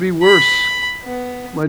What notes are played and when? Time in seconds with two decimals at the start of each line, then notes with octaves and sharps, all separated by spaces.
0.23 B5
1.04 B3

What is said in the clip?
be worse, my